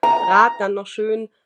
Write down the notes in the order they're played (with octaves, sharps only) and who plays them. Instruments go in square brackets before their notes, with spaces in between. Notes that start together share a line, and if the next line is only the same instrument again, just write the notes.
[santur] A#5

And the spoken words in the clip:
Rad dann noch schön